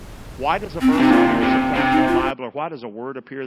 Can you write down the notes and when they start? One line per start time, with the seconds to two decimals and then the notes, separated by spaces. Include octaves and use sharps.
0.81 C4
0.92 D4
1.00 C3 D#4
1.11 A#2 F4
1.43 C3
1.75 C3 D4
1.92 D#4
2.08 F4